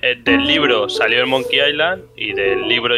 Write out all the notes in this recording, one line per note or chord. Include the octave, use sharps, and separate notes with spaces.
C#4
D4
F#4
A4
B4
B4
A4
G4
F#4
E4